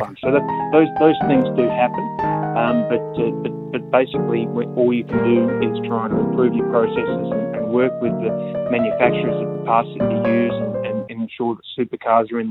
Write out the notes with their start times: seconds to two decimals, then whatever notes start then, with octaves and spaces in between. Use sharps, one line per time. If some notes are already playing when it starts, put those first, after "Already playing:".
0.23 C3 E3 G#3 E5
0.36 A5
0.49 A#5
0.60 G#5
0.72 G5
0.96 G5
1.21 D#3 G3 A#3 F#5
1.34 C5
1.58 D#5
1.70 A5
1.94 A#5
2.19 D#3 G#3 A5
2.31 G#5
2.43 F#5
2.55 E5
2.67 D#5
2.93 A4
3.16 C#3 E3 A3 A4
4.14 D3 F#3 A#3 G#4
5.12 A#2 G3 A#3 A#4
5.25 B4
5.36 C5
5.48 A#4
5.60 G#4
6.10 C3 E3 G3 A#3
6.59 G4
6.72 A#4
6.84 A4
6.96 A#4
7.07 C#3 F3 A#3 C5
7.32 C#5
7.57 D5
7.80 D#5
8.05 D3 F#3 A#3 E5
8.29 D5
8.55 D5
8.66 D#5
8.79 E5
8.91 D5
9.03 D3 F3 G#3 D#5
9.23 D#5
9.27 D5
10.00 A#2 G3 A#3 D5
10.25 C#5
10.50 C#5
10.61 D5
10.74 C5
10.85 C5